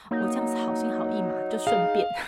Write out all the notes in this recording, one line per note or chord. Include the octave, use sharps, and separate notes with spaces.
F#3 A#3 D#4
G#4 F5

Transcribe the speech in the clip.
我这样子好心好意嘛，就顺便，